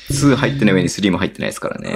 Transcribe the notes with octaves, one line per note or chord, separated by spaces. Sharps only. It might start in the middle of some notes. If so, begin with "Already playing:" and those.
C#3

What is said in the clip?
2入ってない上に3も入ってないですからね。